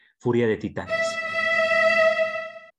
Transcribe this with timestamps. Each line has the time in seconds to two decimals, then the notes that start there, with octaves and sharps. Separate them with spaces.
0.90 E5
1.27 E5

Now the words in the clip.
Furia de Titanes.